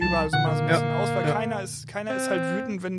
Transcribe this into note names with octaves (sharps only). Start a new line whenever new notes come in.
C2 F#3 A5
A#2 D3 F#5
A#3
C4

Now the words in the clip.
überall so mal so ein bisschen ja. aus, weil ja. keiner ist, keiner ist halt wütend, wenn